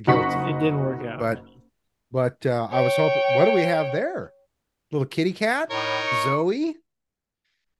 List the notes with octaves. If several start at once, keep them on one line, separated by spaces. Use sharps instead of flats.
F#1 D#4 F#4 F#5 C#6 B6
C#5 G5
A2 D#4 A#4 C#5
C#6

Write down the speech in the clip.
guilty. it didn't work out. but but uh, I was hoping. What do we have there? Little kitty cat, Zoe.